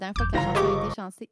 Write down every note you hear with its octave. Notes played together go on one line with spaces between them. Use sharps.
G1 F2 D6 G6
G1 C#3 E3 F4 A#5 A#6
G4 G#4 D#5 C#6 D6